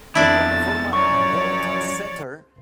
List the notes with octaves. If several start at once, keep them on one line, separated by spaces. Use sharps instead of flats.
F2 D3 B3 D4 E4 D5 A5 A6
F#2 F3 C#5 D5 C#6